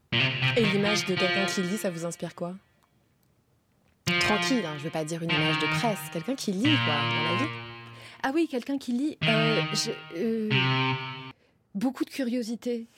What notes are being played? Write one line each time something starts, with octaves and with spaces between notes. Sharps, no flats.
A#2
C3
C3
D#3
F3
F3
F3
F3
D#3
A#2
D#3
C3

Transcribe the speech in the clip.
Et l'image de quelqu'un qui lit, ça vous inspire quoi? Tranquille, hein, je veux pas dire une image de presse, quelqu'un qui lit, quoi, dans la vie. Ah oui, quelqu'un qui lit. Euh, euh, beaucoup de curiosité.